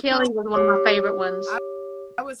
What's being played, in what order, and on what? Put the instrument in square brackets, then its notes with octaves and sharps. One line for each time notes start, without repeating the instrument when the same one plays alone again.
[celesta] G4 C#5 D6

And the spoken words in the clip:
Kelly was one of my favorite ones. I- I was